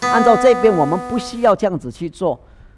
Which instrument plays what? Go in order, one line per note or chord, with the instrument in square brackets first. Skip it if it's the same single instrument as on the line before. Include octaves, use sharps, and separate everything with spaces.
[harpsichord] B3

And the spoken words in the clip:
按照这边，我们不需要这样子去做，